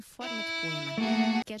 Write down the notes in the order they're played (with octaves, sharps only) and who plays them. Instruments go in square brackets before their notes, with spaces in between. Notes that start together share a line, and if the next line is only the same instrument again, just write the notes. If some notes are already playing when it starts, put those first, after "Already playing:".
[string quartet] E4
[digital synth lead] A3 [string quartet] A#3 F#4 G#4